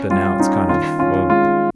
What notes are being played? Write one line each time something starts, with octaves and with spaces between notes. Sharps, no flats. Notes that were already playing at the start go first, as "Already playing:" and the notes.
Already playing: C#4
G3 F4
C#4 D#4
D#3 F4
C#4 F4
G#3 F4